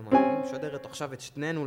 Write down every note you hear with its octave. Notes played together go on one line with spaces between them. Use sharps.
C4 C#4 G#5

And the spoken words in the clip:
מה, היא משדרת עכשיו את שנינו